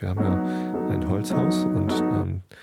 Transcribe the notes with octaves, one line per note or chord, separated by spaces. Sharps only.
F#3 B3 D#4 F#4 A4
F#3 B3 D#4 F#4 A4
F#3 B3 D#4 F#4 A4
F#3 B3 D#4 F#4 A4